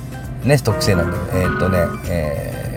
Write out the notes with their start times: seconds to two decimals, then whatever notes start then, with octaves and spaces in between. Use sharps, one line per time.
0.67 D#3 F3 A#4 D#5
0.93 E3 G3 A#3 E4 F4
1.07 B1 G2 E3 C5
1.29 C#3 C4
1.43 A2 C#3 G#3 F#4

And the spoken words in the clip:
ね特性なんだけど。えー、っとね、えー、